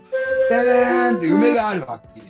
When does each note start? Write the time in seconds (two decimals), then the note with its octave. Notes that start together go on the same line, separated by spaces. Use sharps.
0.13 C5
0.39 C5
0.64 B4
0.89 F4
1.27 D4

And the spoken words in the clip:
ベベーンって梅があるわけ。